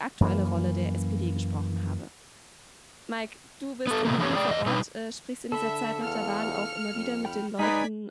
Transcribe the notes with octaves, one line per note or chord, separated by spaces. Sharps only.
F#2 E3 A#3
B3 A4
A2 C3 E3 A3 A#3
E3 A3 B3 D4 G4 C#5
G#4 D5 G5
E2 D#5
B2 G3 D#4 B4
D3 A4 E5 B5
E2 F5 F6 C#7
F2
G5 B5
G#2 D#4 G#4 B4 D5 G#6 B6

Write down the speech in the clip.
aktuelle Rolle der SPD gesprochen habe. Mike, du bist in Berlin vor Ort, äh, sprichst in dieser Zeit nach der Wahl auch immer wieder mit den Leuten